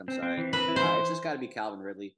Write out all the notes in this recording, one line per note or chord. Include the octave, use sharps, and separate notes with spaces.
C4
C4
E3
C4 B4
E4
C5
E3